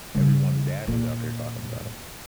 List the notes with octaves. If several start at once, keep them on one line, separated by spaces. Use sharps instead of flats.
C#3 G3
A#2